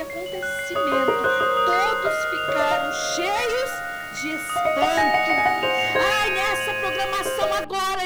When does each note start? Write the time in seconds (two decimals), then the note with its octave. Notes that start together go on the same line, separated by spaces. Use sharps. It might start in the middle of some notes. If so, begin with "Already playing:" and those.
Already playing: C#5
0.10 C7
0.26 F#7
0.43 F#6
0.59 C7
0.75 C#5 D#6
0.92 C5 D#6
1.08 A#4 D#6
1.24 C5 F#6
1.40 C5 D#6
1.57 D#6
1.73 C7
1.89 D#6
2.05 D#5 F6
2.21 F6
2.38 F7
2.48 C#5
2.55 D#5 F6
2.71 F5 F6
2.86 F6
3.03 F6
3.20 F7
3.35 A#6
3.51 C#7
3.68 F#6
3.84 F#6
4.00 A#6
4.17 C#7
4.32 C#7
4.49 D#6
4.56 F5
4.65 D#5 C#7
4.81 F#5 F7
4.97 G#5 A#6
5.14 F#5 C#7
5.30 F#5 C#7
5.38 G#5
5.45 F#5 A#6
5.63 C5 F7
5.79 F7
5.95 C5 G#6
6.11 D#7
6.27 D#7
6.43 G#6
6.60 F#7
6.76 G#6
6.93 F#7
7.09 D#7
7.25 C5 F6
7.41 D#5 C#7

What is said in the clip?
acontecimento, todos ficaram cheios de espanto. Ai, nessa programação agora,